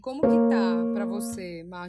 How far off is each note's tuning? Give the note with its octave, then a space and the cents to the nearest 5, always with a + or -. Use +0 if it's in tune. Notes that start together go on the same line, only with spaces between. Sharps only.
A#3 -5 C#5 -20